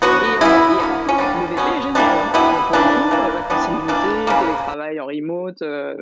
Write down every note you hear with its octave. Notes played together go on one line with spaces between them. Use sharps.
D3 F#3 B3 F#4
C#3 E3 B3 E4
D3 F#3 A#3
C#4
D3 G3 A#3 D4
B2 F#3 B3 C#4
E3 G3 A#3 D4
B2 G3 B3 E4
C#3 E3 A#3 D4
E3 A#3
E3 G3 B3 D4
E3 A#3 D4
C#3 E3 A#3